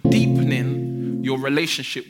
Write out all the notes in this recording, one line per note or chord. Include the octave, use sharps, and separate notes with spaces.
C3 E3 A3 C4 C#4 F4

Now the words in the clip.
deepening your relationship